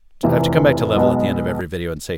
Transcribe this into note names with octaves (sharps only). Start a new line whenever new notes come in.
F1 E2 C3 E3
B1 B2 G#3 B3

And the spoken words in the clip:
I have to come back to level at the end of every video and say,